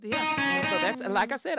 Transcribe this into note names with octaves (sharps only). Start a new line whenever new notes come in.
D#4
C#4
D#4